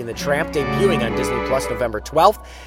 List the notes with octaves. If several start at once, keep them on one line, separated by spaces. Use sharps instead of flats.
F3 C#4
C#3 G3 A3 F#4 D5
G3 D4 G#4 A4 B4 D5